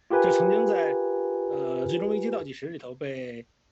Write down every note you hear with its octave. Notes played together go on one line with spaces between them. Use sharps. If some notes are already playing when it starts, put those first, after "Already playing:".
F4 G4 A#4 B4 G#5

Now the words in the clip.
就曾经在。呃，最终危机倒计时里头被，